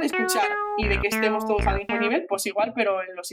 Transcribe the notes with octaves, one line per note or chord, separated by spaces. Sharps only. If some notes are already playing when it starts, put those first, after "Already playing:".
F#4
G#4
B1
A3
A#1
A#3